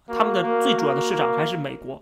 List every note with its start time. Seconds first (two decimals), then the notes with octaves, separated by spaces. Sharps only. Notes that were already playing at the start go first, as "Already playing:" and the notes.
0.09 A#3 F#4
0.43 A#3
0.77 A#3
1.12 A#3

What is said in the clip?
他们的最主要的市场还是美国。